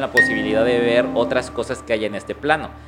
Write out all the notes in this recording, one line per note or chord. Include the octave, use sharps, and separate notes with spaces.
D3 E3 C4 A#6